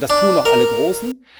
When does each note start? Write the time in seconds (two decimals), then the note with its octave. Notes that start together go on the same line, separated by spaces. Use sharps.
0.10 D4
0.45 A#4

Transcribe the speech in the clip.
Das tun auch alle Großen.